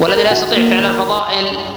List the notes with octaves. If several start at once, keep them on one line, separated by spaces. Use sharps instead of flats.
B4
A#4
G#4
D#3 F#4
A#3
D#3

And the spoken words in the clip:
والذي لا يستطيع فعل الفضائل